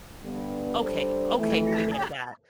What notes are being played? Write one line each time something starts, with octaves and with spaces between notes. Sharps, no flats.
G2 D3 G3 B3
G3 D4 A4 C5
F2 E3 A3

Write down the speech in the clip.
Okay, okay, man of God.